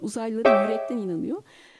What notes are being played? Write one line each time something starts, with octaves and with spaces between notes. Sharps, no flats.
G#4 C#5 D#5 E5 G5 D6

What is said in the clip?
Uzaylıları yürekten inanıyor.